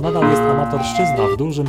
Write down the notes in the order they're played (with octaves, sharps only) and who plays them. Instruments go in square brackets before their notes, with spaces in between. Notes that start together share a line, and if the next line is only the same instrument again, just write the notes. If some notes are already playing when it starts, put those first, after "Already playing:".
[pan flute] G#4
[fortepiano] A#2
[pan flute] G5
F5
G4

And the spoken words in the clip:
nadal jest amatorszczyzna w dużym